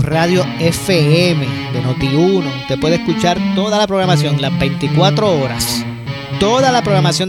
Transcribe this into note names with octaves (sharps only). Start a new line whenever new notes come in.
C#3
C#3
A#2
C#3
D3
C#3
C#3
E3
C#4
C#4
A#3
A3
G3
D3
F3
D3
A#2
C#3
C#3
E3
D3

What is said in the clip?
radio FM de Noti1. Usted puede escuchar toda la programación, las 24 horas toda la programación